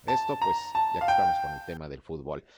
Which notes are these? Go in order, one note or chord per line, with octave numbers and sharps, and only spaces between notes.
A5
A#5
A5
F5
G5